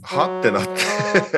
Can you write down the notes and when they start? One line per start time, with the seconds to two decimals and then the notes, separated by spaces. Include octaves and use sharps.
0.11 F#3
0.85 G#3